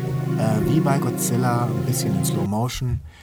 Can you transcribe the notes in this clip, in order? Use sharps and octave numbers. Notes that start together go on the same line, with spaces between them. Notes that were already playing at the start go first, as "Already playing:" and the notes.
Already playing: C3 D#3 F#3 F#4
F4
C3 D#3 F#3 F4
C4